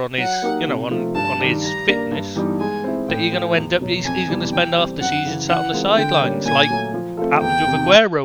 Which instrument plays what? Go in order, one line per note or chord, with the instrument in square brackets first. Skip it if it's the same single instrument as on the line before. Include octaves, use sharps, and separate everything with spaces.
[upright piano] F#3 [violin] F#5
[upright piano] A#3 D#4 G4 A#4
C3
F3 A3
[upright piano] G2 [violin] A5
[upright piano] D#3 G3
[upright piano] G3 [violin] A#5
[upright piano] A#3 D4
G2
E3 G3 B3 D#4
[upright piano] G#3 [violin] G#5
[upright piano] C4 E4
[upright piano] A2 [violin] G5
[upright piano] F3 A3
E2
B2 F#3
[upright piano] F2 [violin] G#5
[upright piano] C3 E3 G3 B3
[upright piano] E3 [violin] G5
[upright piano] G3 C4
[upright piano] F#2 [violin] F#5
[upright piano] C#3 E3
[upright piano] E3 [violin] F#5
[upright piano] G#3 C4 F4 A#4
[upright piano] D3 [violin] G5
[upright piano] G3 A#3 C#4
[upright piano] A#2 [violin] G#5
[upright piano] F#3 A3
F3
A3 C4 F4 A4
[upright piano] E2 [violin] G5
[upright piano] C3 D#3